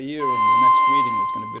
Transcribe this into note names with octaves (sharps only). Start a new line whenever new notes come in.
C6